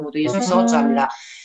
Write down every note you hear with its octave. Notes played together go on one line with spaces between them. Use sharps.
B2
G3
B3
F#3
A#3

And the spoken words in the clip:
avuto io sui social,